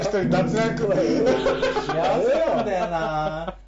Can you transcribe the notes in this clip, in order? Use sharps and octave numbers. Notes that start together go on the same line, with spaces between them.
D3 E3 F3 A#3 B3
C4
F#4 G4 A4